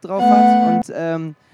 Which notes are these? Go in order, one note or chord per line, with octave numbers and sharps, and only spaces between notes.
A3 B3 F#5